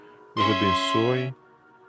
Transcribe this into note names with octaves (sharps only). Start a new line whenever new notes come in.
C#4 E5 C6